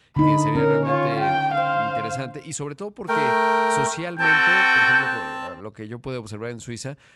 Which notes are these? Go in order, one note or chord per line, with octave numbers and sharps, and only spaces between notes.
D3 D#4 B5
C#4 A#4
F4 C#5
G5
C5 F5
A3 A#4 G5
C4 F#4 A4 G5 A5